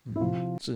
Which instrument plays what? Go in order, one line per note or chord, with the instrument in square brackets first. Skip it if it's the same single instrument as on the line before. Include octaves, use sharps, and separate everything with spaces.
[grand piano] E4
C3 F3 F4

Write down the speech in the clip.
嗯哼，是。